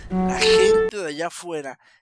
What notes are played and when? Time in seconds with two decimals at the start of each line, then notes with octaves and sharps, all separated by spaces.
0.12 F#3
0.42 A4